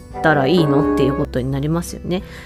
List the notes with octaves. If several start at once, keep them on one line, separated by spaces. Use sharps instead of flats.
G3 B3
G#3 D4 G#4 C#5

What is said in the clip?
たらいいのっていうことになりますよね。